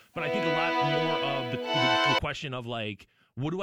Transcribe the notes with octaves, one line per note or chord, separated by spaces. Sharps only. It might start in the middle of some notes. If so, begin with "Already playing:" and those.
B3 E4 B4
E4 A4 C5 F#5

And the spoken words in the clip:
But I think a lot more of the the, the question of like, What do